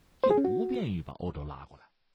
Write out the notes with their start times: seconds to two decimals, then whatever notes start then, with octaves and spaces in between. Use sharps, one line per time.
0.24 C5
0.31 G#4
0.38 C#4
0.45 F#4